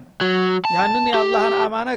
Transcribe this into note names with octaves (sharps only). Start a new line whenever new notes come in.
F#3
A5
G4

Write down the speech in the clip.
ነው። ያንን የአላህን አማና